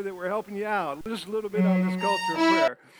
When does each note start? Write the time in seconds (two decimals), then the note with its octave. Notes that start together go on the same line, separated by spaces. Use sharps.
1.53 F#3
2.01 A#5
2.36 E4